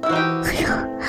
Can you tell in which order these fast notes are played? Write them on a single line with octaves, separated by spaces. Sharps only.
E5 E4 F#4 D#4 G4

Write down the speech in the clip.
：“哎呦，